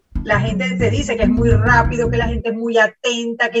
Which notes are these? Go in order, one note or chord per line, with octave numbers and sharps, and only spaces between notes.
D4
C3
F#3
G#2
G#3
B3
B1
G#2
C2
D#3
B1
C#2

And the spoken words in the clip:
la gente te dice que es muy rápido, que la gente es muy atenta, que